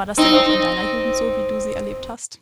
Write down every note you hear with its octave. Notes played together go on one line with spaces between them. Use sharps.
C4 D#4